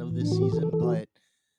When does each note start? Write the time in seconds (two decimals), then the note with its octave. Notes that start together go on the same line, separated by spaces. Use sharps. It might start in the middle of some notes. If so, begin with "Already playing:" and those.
Already playing: E3
0.11 A2
0.21 D4
0.31 E3 F#4
0.42 G4
0.52 E3 A4
0.63 A4
0.73 E3 A4
0.83 F#4